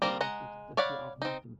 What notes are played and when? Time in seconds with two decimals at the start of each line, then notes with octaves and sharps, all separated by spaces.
0.02 G3 A#3 C4 A#4
0.21 G#3 F#5 A#5
0.77 C#5 D5 F5 F#5 B5
1.22 C4 D#4